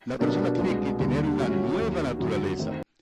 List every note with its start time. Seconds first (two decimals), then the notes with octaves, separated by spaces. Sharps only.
0.19 B2 F#3 A#3 D4 G4
0.59 C2 B2 G#3
0.99 D#2 D3 G3
1.39 A#2 F#3 A3 C#4 F#4
1.79 D#2 D#3 F#3
2.19 F#2 D3 F#3
2.59 D#3 F#3 A3 C4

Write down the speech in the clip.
La persona tiene que tener una nueva naturaleza.